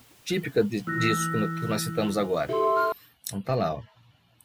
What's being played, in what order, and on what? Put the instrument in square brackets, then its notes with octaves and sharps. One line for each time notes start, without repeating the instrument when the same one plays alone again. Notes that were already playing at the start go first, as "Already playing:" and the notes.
[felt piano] E3 [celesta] E6 F#6 A#6
[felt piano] G4 [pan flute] A4 [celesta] E5 C6
[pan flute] F6